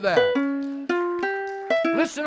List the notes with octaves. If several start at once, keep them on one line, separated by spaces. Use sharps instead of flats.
B4
C#4
F4
G4
E5
E4